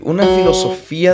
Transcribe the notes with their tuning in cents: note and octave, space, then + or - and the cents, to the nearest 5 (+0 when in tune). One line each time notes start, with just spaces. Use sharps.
F#3 +10